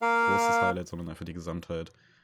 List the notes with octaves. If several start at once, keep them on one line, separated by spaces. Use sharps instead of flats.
A#3 A#4 F5